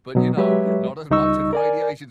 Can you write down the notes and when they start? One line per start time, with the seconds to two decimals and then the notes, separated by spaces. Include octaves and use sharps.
0.15 B2 F#3 B3
0.37 F#3 G#3 G4 B4 C#5 E5
1.10 C#2 G3 D#4 D#5 C#6 E6
1.53 A#4 D5 G#5